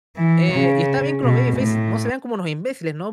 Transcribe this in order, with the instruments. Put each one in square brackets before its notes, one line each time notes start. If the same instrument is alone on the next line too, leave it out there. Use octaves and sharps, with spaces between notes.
[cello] E3
C#3
B2
A2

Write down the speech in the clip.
Eh, y está bien que los babyface no se vean como unos imbéciles, ¿no?